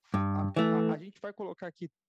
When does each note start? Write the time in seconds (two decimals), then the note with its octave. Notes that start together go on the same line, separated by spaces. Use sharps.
0.14 G2
0.56 E3 A3